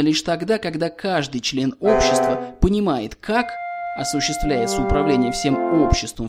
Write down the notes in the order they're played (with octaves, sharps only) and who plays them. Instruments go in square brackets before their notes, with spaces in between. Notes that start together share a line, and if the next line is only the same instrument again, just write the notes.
[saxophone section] C3 B3 G#4 [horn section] C4 E5 F#5
[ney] F5
[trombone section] G3
A3 C4 F4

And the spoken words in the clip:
лишь тогда, когда каждый член общества понимает, как осуществляется управление всем обществом